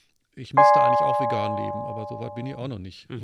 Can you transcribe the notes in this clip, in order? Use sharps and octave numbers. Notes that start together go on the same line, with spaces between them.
D5 G#5 C6